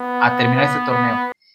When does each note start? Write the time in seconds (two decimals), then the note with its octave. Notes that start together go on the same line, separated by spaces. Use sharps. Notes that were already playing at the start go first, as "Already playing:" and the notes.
Already playing: B3
0.55 B3
0.91 B3